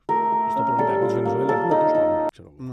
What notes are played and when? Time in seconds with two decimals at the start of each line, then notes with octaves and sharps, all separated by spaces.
0.09 A3 A#4
0.32 A3
0.56 C#4
0.78 G3 A4
1.02 F4
1.25 A#3
1.48 A#3 A4
1.71 D#4
1.95 D#4